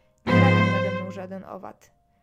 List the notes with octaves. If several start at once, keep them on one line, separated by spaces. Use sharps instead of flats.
G#2 F3 G#3 B3 C5